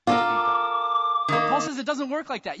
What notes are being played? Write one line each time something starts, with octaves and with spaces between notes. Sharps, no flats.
F4 A4 A#4 D6
D#3 A#3